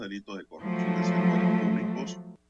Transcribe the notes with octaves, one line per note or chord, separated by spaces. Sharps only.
F3 F#3 A3